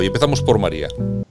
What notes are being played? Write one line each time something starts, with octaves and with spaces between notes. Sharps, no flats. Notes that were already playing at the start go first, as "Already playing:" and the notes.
Already playing: G1 B4
F#2 C#3
B1
A#2 G3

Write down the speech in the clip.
Y empezamos por María.